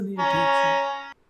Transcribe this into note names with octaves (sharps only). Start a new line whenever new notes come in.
C#4 A#5